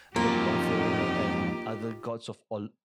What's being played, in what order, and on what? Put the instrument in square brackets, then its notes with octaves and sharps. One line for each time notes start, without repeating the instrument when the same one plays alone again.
[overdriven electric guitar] F2 F#3 [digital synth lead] A#3 [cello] D#4 G4 [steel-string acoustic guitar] F4